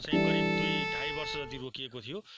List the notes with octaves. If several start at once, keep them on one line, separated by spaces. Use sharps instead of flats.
E3 G3 D4 A4